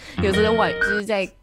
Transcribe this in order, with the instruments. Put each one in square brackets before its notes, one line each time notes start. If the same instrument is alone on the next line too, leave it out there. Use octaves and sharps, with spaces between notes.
[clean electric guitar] F2
A#4 D#5
[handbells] F#6 G6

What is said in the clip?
有时候外就是在